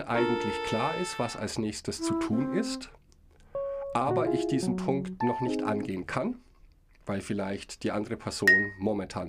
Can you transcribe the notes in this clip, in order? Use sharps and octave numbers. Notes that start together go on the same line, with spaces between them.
D4 F4 A4 A#4
E4
C4
C#5
A#2 F#4
E4 F4 G#4
F#3
A5
C4 D#4 G#4
A#6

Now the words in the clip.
eigentlich klar ist, was als nächstes zu tun ist, aber ich diesen Punkt noch nicht angehen kann, weil vielleicht die andere Person momentan